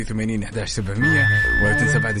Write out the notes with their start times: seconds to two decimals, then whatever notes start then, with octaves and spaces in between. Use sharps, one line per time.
1.01 G#2 A6
1.44 A#1
1.65 D3